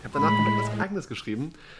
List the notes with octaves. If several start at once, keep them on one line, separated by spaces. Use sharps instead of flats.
A2 G#3 B5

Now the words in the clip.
Ich habe danach komplett was Eigenes geschrieben.